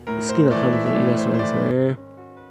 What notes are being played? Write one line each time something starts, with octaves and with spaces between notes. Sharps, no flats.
A2 A#4
C5
E3 A3 D5
E5
E5
A2 D5
C5
C5
E3 A3 D5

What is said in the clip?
好きな感じのイラストなんですね。